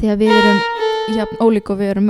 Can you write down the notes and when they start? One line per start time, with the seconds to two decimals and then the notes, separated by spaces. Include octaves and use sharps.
0.27 A#4
0.76 A4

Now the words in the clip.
því að við erum jafn ólík og við erum